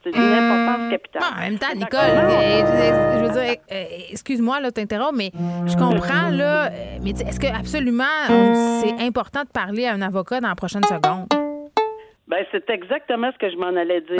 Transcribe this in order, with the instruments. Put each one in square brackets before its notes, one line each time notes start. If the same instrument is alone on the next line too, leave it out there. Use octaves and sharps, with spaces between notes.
[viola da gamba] A#3
[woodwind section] C2 A2 C#3 D#4 F4 D#5
[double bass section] F3
B1
[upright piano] A#3
[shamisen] G#4
F#4
D4
A4